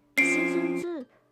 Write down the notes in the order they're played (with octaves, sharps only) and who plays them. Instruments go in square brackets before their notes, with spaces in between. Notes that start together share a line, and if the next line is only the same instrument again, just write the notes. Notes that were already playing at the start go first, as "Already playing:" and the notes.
[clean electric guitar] F3 C4 C#4 [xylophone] C7 D7